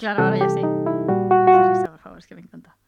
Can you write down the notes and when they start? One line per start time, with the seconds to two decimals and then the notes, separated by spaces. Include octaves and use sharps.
0.18 C3 E3 G3 A4
0.41 G4
0.63 D#4
0.86 E4
1.08 A#2 G3 F#4
1.31 F#4
1.47 F#4
1.54 F4